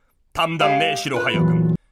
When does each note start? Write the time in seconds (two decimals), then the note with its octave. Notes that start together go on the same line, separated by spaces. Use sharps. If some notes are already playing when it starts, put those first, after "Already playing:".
0.60 G#3 G4 F5
1.14 F4 B4
1.34 E2 A#2 F#3